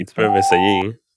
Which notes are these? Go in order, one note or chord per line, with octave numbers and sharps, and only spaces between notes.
F#5
G5
A5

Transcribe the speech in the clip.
Ils peuvent essayer.